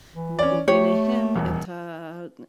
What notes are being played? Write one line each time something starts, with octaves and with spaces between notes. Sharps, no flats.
E3
C#4 D5
A3 G4 C#5
D#1 E2